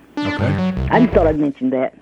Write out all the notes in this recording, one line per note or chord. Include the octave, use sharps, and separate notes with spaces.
D4
G2
F#3
C2
E3
G#1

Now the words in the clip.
Okay. I just thought I'd mention that.